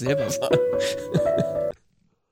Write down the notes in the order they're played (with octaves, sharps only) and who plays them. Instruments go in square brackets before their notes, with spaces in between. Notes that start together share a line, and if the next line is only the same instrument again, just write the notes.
[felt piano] C#5
C#5
B4
C#5
D5
E5
D5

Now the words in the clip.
selber fahren.